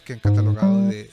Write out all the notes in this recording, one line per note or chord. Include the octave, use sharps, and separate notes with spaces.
G#2
G3